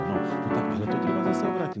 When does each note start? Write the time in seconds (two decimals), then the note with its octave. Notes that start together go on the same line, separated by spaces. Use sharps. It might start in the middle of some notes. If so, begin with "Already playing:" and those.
Already playing: C#3 G4
0.12 F#3 A3 D4
0.30 C#3
0.50 F#3 A3 D4
0.69 A2
0.87 F#3 B3 E4
1.06 A2 E4
1.25 F#3 B3 E4
1.45 F#3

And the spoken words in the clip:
No, no tak, ale to treba zase obrátiť.